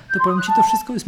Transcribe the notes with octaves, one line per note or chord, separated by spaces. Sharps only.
G6
C6
D#6
F#6
A5